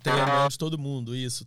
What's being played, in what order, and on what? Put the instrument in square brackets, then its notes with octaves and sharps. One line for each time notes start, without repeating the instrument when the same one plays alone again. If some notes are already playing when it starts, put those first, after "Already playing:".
[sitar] B2
C3
C#3